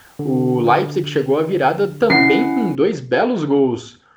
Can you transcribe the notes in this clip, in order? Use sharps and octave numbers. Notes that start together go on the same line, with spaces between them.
D3
C#4 E4 F#5 C7